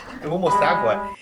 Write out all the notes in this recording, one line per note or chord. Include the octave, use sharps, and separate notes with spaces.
G3 G#3 B5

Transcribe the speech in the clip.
Eu vou mostrar agora.